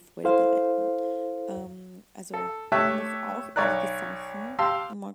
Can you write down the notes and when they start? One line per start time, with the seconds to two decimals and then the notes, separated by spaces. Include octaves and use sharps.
0.24 E4 A4 C5 F5
2.34 A4
2.72 A3 G4 C#5 E5 A5 F#6
3.56 B1 C#5 D5 A#5 F#6
4.59 G4 F5 A5 C6 E6